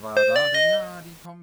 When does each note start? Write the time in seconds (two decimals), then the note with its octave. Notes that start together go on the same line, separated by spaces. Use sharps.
0.17 C5
0.36 D5
0.54 D#5